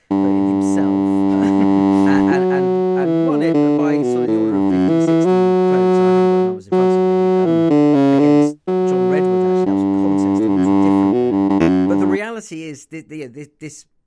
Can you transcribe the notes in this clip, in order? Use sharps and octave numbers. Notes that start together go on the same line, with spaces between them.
G2
F#3
E3
D3
E3
D3
D3
B2
A2
G2
F#2
E3
E3
F#3
F#3
E3
D3
C#3
D3
F#3
G2
A2
G2
F#2
G2
B2
G2
G2
E2
F#2
G2